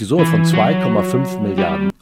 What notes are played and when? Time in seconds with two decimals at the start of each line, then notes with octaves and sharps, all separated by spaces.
0.18 E3 E4
0.53 F#3 F#4
1.58 G3 G4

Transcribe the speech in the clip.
die Summe von 2,5 Milliarden